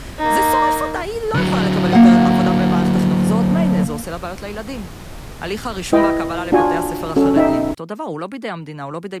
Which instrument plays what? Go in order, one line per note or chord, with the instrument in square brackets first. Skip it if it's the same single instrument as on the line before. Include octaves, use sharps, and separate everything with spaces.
[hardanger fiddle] A#3 D#4
[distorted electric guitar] D3 F#3
[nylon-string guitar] A#3 F#5
[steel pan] E4 B4 D#5 G5
D4 F4 F#4 D5 G#5
C#4 F#4 A4
D#4 E5 G5